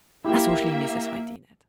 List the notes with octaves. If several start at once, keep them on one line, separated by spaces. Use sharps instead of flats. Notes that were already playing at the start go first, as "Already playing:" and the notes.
A#3 E4 G4 E5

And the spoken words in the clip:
na, so schlimm ist es heute eh nicht.